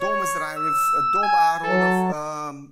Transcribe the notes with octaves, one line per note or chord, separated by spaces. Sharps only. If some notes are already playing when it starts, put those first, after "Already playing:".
C#5
E6
G#5
F#3 A4